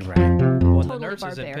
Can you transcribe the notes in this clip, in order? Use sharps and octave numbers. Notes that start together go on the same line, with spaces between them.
F2 F3
C3
F2